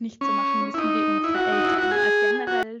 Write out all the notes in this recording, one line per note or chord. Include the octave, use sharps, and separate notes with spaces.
C#4
E4
D#4
E4
F#4
D#4
E4
F#4
G#4
F#4